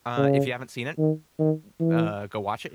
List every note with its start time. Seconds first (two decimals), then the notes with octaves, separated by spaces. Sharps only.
0.17 C#3
0.98 D#3
1.39 D#3
1.80 E3